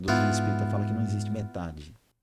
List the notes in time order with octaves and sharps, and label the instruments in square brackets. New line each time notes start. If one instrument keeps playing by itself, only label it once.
[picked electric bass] G#2 [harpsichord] B3 E4 F4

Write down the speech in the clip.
doutrina espírita fala que não existe metade